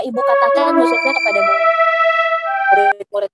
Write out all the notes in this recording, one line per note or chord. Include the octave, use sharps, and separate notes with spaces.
C#5
E4
D7
E5
E5
G5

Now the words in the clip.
ibu katakan khususnya kepada murid-murid